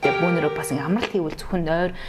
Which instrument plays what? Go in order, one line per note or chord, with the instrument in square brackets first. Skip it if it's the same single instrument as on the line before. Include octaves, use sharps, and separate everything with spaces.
[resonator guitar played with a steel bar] G4 A#4 C#5 G5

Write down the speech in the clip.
Гэтэ бүүнөрөө бас ингээ амралт хийвэл зөвхөн нойр